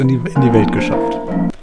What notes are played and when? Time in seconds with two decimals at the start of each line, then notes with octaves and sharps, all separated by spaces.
0.04 E3
0.35 F#3 A#3 B3 A#4 G#5 C6
0.48 F3 A3 D4 E4 A5
0.76 A3 D4 C5
0.92 E4 A#4 C5 E5 F5 A#5
1.28 F3 G3 A3 A#3 C#4 D#4